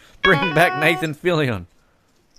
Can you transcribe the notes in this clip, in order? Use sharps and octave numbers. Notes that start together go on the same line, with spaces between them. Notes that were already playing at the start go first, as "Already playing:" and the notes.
C#5
C#4
B4
F#4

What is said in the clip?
bring back Nathan Fillion.